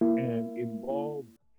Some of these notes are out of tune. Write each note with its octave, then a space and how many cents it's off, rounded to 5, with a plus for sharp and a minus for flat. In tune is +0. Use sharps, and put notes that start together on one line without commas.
A#3 +0 E4 +25